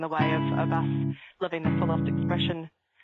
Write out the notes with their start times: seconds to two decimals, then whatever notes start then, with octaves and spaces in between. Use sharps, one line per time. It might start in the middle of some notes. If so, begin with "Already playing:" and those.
0.19 G#2 C#3 E4 B5
1.65 G2 C#3 E3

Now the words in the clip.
the way of, of us living the fullest expression